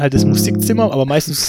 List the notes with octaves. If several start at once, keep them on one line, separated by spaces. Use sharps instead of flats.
G#2 F3